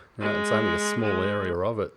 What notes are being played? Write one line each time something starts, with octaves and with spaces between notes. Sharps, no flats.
G#3
G#3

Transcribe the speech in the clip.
you know it's only a small area of it.